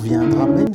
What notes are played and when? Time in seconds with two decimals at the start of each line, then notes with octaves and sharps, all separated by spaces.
0.09 E4
0.26 D3
0.42 C#4